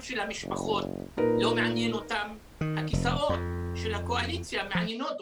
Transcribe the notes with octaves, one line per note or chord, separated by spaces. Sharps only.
F#1
A#2 D#4 A#4 B4
D#3
F1
F2
F3